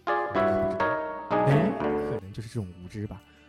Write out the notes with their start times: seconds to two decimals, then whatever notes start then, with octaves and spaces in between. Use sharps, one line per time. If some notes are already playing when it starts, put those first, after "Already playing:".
0.07 F4 G#4 D5
0.35 G2 E4 F#4 C#5 E5
0.80 D#4 A#4 C#5
1.31 B1 G#3 D4 D#4 G#4
1.50 G2 C#3 A3
1.80 D2 D3